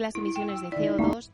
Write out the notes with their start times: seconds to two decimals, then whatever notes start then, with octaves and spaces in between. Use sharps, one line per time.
0.15 E4
0.36 G5
0.49 E6
0.72 D#3 E4 D5
0.99 A3 A#3 D#4